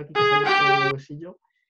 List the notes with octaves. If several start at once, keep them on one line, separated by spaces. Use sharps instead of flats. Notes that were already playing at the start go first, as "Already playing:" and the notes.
G#4
G4 G5